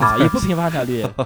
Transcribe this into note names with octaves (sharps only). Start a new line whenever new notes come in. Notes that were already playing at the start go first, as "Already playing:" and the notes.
B5 D6 F6 G#6 A6